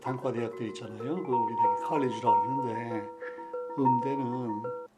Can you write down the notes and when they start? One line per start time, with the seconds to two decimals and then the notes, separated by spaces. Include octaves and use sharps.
0.06 F#4 B5
0.22 C#5
0.37 A#4
0.53 F#4
0.69 F#4
0.85 C#5
1.00 A#4
1.17 F#4
1.25 G#5
1.32 B4 A#5
1.48 E4
1.59 A#5
1.63 B4 G#5
1.79 E4
1.96 B4 B5
2.11 E4
2.27 B4 A#5
2.43 E4
2.58 B4
2.75 E4
2.91 B4
3.06 E4
3.22 B4
3.38 E4
3.53 B4
3.70 E4
3.78 B5
3.85 E4 A#5
4.01 B4
4.16 G#4
4.32 E4
4.49 E4
4.64 B4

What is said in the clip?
단과 대학들 있잖아요. 그 우리 되게 칼리지라고 그러는데 음대는